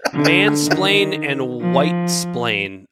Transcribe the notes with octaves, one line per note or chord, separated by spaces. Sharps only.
D3
D#3
F3